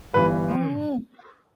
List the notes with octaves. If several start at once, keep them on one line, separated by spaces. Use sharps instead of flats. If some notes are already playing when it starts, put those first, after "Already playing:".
G1 G2 E3 B4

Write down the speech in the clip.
อืมอืม